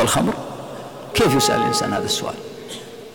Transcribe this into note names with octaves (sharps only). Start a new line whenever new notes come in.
G#4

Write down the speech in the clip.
الخمر؟ كيف يسأل الإنسان هذا السؤال؟